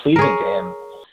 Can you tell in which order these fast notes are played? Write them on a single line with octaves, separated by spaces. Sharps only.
A#4 G#4 C#5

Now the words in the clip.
pleasing to Him,